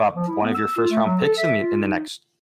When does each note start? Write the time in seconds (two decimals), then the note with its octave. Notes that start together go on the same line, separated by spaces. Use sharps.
0.16 F3
0.28 E4
0.42 B3
0.55 E6
0.76 F4
0.91 A3
1.05 F#3
1.21 A4
1.38 E5
1.60 F4
1.82 D#4